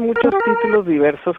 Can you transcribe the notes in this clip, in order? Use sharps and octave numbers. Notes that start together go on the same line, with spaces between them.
A#4
C#4
G4
A#4